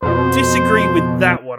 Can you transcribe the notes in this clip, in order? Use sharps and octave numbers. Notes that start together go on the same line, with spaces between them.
F2 B2 C5